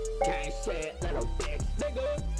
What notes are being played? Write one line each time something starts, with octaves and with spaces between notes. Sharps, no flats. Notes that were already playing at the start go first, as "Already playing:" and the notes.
Already playing: A4
C#5 G5
B4
E4